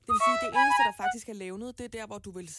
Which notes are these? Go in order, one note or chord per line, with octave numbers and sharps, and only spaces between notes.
D#6
E5 C#6
G#5 B5
B5
A#5
F#5